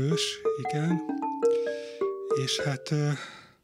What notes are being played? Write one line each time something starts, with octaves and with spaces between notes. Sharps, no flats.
G#4
A4
F#5
D#4
C#4
A5
A#4
D5
G4
A4
C5